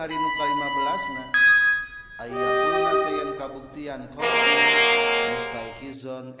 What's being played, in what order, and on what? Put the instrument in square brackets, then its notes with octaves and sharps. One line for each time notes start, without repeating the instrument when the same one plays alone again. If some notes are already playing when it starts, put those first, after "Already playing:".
[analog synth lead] B5
[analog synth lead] D#6 [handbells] G#6
[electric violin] G4 D#5
[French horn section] C3 F#3 G#3 A#3